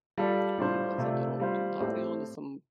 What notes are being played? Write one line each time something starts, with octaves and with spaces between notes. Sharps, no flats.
G3 F4 A4 D5
A2 G3 D4 F4 C5
C3 A3 F4 D5
G3 F4 C5
A2 A3 C4 G4 C5